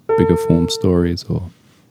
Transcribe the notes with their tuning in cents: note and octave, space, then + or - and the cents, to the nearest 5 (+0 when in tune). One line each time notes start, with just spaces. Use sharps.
A4 +35